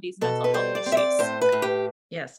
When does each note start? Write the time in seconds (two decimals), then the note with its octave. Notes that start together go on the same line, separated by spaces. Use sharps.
0.21 B2 A4
0.44 B4
0.54 G3 C5
0.75 D5
0.86 C4
0.92 E5
0.97 D5
1.19 A2 C5
1.41 B4
1.52 A2
1.62 G4